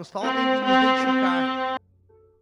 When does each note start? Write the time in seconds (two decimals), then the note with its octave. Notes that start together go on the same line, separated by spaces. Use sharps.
0.22 C4
0.65 C4
1.07 C4